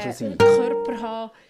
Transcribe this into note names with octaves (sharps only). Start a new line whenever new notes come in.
A#4